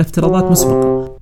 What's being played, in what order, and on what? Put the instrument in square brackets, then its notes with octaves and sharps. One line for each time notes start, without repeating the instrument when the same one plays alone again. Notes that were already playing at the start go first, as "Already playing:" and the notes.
[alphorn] F#3
C3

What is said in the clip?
افتراضات مسبقة.